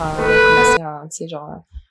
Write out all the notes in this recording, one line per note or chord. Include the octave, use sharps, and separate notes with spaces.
A3 B4
B3